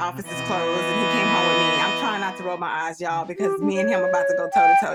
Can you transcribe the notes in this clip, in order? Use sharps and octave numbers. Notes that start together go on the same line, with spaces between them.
E3 B3 D#5
G4
D4
C#5
G5